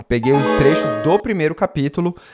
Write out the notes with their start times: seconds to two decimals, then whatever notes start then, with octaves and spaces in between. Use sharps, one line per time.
0.23 A5
0.34 A3 D#4 G#4 B4 G#5
0.46 C#5
0.58 C#5
0.71 D#5
0.83 D#5